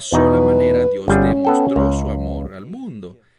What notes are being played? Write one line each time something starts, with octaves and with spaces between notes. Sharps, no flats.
E2 B2 D#4 B4
G1 G3 C#4 G#4
B3 A4 G5
C#2